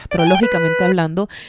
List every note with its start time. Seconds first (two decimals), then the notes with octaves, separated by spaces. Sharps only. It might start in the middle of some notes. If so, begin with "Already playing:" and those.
0.11 D5
0.19 G5
0.27 G#5
0.35 G5
0.43 B4